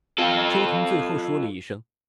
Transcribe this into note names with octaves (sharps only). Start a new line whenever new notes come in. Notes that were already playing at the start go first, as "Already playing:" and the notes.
F4 A4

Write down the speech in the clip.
周通最后说了一声，